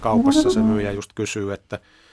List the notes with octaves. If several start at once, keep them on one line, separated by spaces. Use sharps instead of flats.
A#3
C#4
D#4
F#4
A3